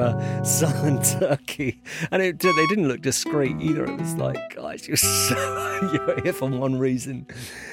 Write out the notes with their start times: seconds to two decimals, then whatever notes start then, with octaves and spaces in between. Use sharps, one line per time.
0.01 A2 C#3 F#3
2.45 C#6
3.26 E4
3.45 D#2
3.67 E4
3.87 C#4
3.99 E3
4.19 C3
4.35 E5
5.03 G2 G4 E5